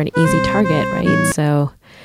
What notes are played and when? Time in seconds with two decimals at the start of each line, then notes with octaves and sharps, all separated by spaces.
0.15 B4
0.24 C2 B2 G3 C4 C5
0.64 C5
1.05 A2 E3 G3 B3 D#4 C#5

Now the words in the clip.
an easy target, right? So,